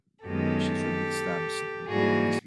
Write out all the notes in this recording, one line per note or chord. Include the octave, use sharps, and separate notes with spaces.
F#2 D#3 G#3 B3 G4 A4
G#2 E3 G3 A#3 F#4 G#4